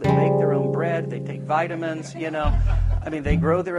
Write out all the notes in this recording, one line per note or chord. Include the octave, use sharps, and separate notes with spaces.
C#3 F3 G3 G#3
F1 B1
G2 E3